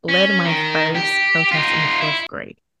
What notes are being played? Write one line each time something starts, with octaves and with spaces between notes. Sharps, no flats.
C#4
D#3
G4
D#4 F4
E4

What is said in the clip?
led my first protest in the fourth grade.